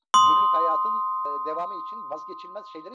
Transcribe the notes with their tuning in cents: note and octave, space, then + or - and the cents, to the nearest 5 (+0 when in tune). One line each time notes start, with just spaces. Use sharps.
C6 -5 D#6 +0